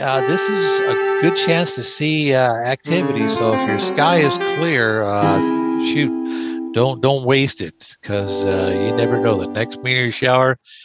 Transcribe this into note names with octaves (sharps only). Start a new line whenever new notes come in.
G4 A4
D3
C#3
A3
F4
C4
G3
F#3
C#4
F3
F4
G4
C4 E4 G#4 A#4 G5 G#5
B3 D4 G4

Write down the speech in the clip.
Uh, this is a good chance to see uh, activity. So if your sky is clear, uh, shoot, don't don't waste it because uh, you never know. The next meteor shower